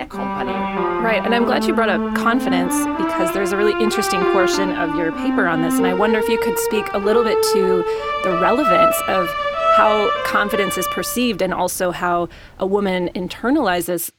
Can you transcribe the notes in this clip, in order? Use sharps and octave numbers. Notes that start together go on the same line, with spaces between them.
G3
G3
F3
G3
A3
C4
D4
E4
F4
G4
F4
D4
C4
C4
A#4
G4
A4
D5
E5
E5
D5
E5
D5
C5
D5